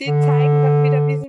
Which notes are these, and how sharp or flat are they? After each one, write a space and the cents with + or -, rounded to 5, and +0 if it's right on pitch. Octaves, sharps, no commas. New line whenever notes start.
D3 -5